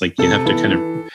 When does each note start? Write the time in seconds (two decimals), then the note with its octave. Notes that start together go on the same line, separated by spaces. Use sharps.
0.18 C3 A4
0.45 E3 B3 E4
0.71 E3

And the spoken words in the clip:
Like you have to kind of